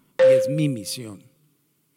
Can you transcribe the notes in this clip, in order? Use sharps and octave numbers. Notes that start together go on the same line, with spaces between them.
C5